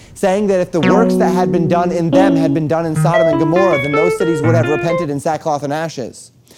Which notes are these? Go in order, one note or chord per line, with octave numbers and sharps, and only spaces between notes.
F#3 B3
C#4 E4
D#3
E5
E4
F4
C#5
A4
A#4
A#2
F4
C5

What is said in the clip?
saying that if the works that had been done in them had been done in Sodom and Gomorrah, then those cities would have repented in sackcloth and ashes.